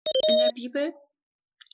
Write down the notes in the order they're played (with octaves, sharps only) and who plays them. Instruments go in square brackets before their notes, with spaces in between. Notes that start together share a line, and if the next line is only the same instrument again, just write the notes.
[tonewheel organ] D#5
C5
D#5